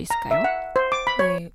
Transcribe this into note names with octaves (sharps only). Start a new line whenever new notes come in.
A#5
E5
F#5
C5
D6
B5
C#5